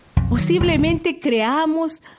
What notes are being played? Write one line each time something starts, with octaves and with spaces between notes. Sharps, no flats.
B1 F2
D#3 F#3
E1 C#2 G2